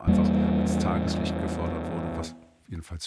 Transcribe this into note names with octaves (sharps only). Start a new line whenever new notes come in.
E2 G3 A#3